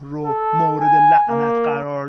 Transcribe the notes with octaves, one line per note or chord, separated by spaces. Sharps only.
A4
G#5
A#3